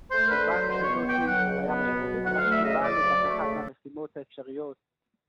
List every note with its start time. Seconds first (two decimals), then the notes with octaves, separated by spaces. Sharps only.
0.11 A3 C5
0.26 A#4
0.30 D3 B4
0.50 F#3 C5
0.69 C#2 C5
0.82 C#5
0.89 B3
1.08 B2 G5
1.28 F#3 F#5
1.47 C#2
1.67 B3
1.86 B2
2.05 F#3
2.25 D2 F#5
2.38 F5
2.44 A3
2.51 E5
2.64 C#3 D#5
2.83 F#3 D5
3.03 D2
3.23 A3
3.42 C#3